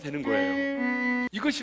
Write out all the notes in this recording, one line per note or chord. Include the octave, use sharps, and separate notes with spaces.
C#4
B3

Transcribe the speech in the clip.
되는 거예요. 이것이